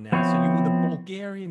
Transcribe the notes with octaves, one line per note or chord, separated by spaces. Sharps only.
F3 B3 C4 E4 C#5